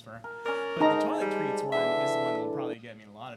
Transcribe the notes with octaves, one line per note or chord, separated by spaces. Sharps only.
A#4
C#4 A#4 D5
G#2 D#4 A4 A#5 C6
G3
D3 E3 B4 E5